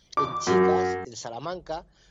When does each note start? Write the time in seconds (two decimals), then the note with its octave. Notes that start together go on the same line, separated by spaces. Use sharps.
0.17 D6
0.47 F#2